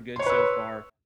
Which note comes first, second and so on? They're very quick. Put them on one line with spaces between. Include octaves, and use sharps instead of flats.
C6 C#5 C#6 B4 E6